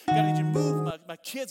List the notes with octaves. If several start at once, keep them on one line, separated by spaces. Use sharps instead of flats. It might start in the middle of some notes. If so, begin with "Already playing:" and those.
D#3 D#4 F#4
D4 G#4 C5